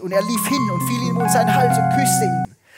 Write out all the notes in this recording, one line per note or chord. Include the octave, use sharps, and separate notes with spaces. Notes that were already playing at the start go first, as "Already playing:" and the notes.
F3 C6
G#3 C#6
C6
C3 C#6
C4
F3
F#5
G#3 G#5
C3 F#5
C4 F5
F#3 F#5
C4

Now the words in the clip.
Und er lief hin und fiel ihm um seinen Hals und küsste ihn.